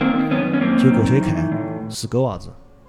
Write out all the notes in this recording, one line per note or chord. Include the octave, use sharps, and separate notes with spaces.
D#3 A#3 C4
F#2 B3 C#4
C#4
F#2 A#3 C4
D#3
E3
A2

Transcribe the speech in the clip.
嗯。结果过去一看是狗娃子，